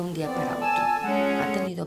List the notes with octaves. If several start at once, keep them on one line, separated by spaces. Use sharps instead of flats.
B3 C4 D5
G#5 A5 E6
G#3 C#4 F#5